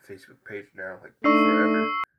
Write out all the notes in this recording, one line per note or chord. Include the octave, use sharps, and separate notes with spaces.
A3 D4 D#4 D5 C#6 E6 C7